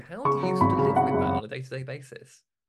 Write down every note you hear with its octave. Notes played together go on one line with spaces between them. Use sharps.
C#3 C#6
F#3
G#1 B5
C#3
C#3 F#5
F#2